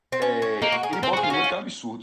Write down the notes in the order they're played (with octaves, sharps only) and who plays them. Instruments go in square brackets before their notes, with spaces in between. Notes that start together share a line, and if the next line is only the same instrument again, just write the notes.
[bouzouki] C4
C#4
C#4
[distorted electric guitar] A#3 [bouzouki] D#4
[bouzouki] F#4
G#4
A#4
[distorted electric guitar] C4 [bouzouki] C5
[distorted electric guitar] F#4
[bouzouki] G#4
[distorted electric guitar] F4
[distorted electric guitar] C#4 [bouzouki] F#4
[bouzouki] F4